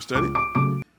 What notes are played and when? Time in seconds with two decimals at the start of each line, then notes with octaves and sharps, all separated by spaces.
0.15 C#2 D6 D7
0.35 D6 D7
0.55 C#3 F#3 A3 D6 D7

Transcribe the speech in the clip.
study.